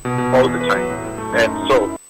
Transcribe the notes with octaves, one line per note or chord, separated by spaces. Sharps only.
B2
B2
E2
E2
B4
F#3
A2
A2
A3
F#2
D#4
F#2
E4